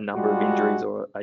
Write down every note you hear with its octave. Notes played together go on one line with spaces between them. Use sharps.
G3 G#3 F4 F#4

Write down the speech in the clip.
number of injuries or a